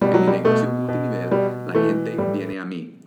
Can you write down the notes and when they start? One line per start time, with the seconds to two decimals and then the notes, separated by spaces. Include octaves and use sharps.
0.01 B2 G3
0.14 F#3
0.27 G3
0.44 B2 A3
0.88 B2
1.31 B2 G3
1.74 E3 A3
2.18 A2 G3